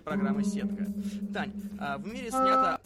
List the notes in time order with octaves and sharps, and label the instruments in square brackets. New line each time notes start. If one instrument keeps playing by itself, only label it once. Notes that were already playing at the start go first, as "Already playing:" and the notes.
[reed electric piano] G3 G#3
[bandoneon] C4